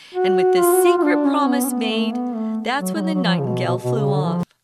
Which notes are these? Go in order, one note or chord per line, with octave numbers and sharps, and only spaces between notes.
F#4
F4
F#4
F4
F4
D4
C#4
B3
C#4
B3
A3
B3
A3
F#3
G#3
F#3
F#3
F3
C#3
B2
B2
B2
C#3
D3
F3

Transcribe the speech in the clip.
And with this secret promise made, that's when the nightingale flew off.